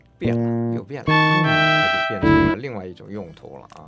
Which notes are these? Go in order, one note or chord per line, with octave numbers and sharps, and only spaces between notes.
A#2
D#3 A5 C#6
E5 G5
F#1 D2 D3 E4